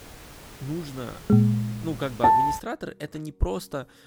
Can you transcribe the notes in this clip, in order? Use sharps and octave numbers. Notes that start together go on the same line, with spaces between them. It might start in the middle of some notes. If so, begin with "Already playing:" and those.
A#2 G#3
A5